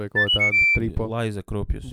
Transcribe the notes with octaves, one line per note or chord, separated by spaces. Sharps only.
A6
F#7
C#7
D7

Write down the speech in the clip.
vai ko tādu. Tripo. Laiza krupjus.